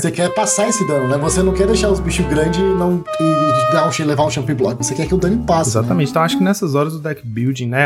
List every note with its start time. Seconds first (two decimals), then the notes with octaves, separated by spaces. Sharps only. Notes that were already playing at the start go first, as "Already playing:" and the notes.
0.21 C5
1.23 C2 A2 F3 F#4
2.18 A3
3.08 D#5
4.20 A#2
4.37 A2
4.60 A#2
4.80 D4
5.06 C2
5.19 D2
5.51 G2
5.90 C4
6.04 B3
6.31 C#4